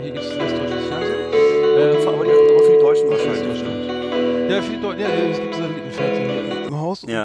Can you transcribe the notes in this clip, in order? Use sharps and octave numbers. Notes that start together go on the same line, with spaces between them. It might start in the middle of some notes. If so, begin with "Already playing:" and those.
Already playing: E2 B2
D4
D4
E2 B2 E4
F#4
F#4
G#4
D2 D3 A4
F#4
E4
D2 D3
C#4
E2 B2 D4
D4
F#4
D4
E2 B2 E4
E4
G#2 E3 F#4
E4
G#2 E3 C#4
D4
F#4